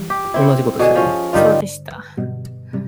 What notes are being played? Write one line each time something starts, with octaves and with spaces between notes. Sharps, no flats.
G4
C4 E4
B2 D3 G#4
F3 C#4
D#3 G3 D#4 F4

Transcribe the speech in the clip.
同じことしてない。そうでした。